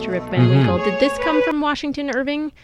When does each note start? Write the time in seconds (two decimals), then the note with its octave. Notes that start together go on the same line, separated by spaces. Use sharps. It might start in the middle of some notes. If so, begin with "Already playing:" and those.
Already playing: B1 B2 A3
0.36 G#4
0.77 C#5
1.18 B4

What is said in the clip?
to Rip Van Mm-hmm. Winkle, did this come from Washington Irving?